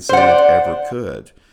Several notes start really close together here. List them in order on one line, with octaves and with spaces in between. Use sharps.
C5 F#5 D5